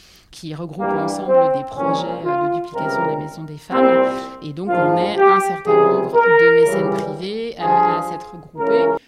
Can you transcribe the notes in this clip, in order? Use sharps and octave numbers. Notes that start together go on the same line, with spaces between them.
G2 E3 G3 A#3
C4
C2 A#2 F3 C#4
F4
C#2 C3 G3 A#4
C2 A#2 G3 C4
A#1 G#2 F3 F4
G4
C#2 C3 G3 G#4
A#4
C#2 C#3 E3 G3
G2 F3 G#4
C#2 C#3 E3 A#4